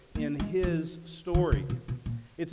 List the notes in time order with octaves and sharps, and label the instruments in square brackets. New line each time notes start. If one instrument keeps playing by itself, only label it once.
[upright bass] A#3
G#3
E3
D#3
C#3
B2
B2
A#2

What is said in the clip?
in his story. It's